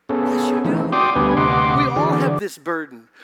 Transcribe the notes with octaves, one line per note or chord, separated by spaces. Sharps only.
B3 C#4 G#4 A4
E3 F3 A3 C4 D#4
F#4 D5 G5 C6 D6 D#6
D2 G3 B3 D4 B4 G#5
D2 C3 D#5 F#5 C6 D6
D3 E3 F#4 G#4 D5